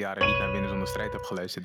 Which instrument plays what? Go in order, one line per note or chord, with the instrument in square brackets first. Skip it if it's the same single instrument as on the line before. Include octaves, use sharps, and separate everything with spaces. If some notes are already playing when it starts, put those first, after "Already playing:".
[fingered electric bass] F1 B1 [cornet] B4 [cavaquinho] C#5 [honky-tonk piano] D#7 F#7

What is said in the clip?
jaren niet naar Winnen zonder strijd heb geluisterd.